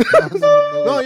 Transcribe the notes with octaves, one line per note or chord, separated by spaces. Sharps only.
D5